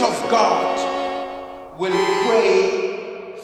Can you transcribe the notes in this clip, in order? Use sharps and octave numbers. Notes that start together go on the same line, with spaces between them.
C#4 F#4
G4 G#4 A5 B5 C6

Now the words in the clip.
of God will pray